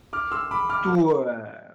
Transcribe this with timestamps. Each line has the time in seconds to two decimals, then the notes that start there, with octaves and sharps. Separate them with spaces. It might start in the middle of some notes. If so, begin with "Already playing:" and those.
0.13 D6 F6
0.32 C6 E6
0.51 B5 D6
0.70 D6 F6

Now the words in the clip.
对。